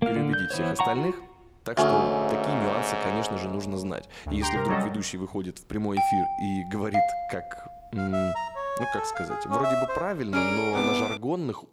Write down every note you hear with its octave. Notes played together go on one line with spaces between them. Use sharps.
A#3 F5
D3
G6
E3 B3 C5 C#5
F#5 A#5 C#6
F4 F#4
D2 G#2 C#4 G#4 E5
D2
G4 G5 A#5 C6
C3 A#4
F#3 G3 C#4 A4 D#5
G5
F5
F5
E5
A#5
C#5
G#5
A4
F5
G#4
C#4
E5
C5
C#4 G#4 A#4 D5 D7
C2 C3 B3 F#5 D6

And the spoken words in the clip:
переубедить всех остальных. Так что такие нюансы, конечно же, нужно знать. И если вдруг ведущий выходит в прямой эфир и говорит, как ну, как сказать, вроде бы правильно, но на жаргонных